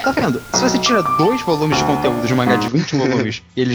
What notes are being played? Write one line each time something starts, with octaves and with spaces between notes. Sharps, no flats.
F6
B1
D6
D6
A5
D2
D4
G#2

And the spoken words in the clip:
tá vendo? Se você tira dois volumes de conteúdo de um mangá de 20 volumes e ele